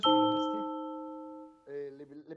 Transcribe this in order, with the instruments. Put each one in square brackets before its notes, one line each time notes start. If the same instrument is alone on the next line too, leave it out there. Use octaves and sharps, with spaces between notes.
[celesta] D#4 C5 A5 E6 G7